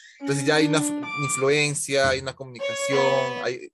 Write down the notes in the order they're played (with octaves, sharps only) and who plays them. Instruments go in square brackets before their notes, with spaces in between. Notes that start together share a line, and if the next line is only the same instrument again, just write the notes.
[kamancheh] C#4
D4
D6
[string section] C#5
[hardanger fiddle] B3 B4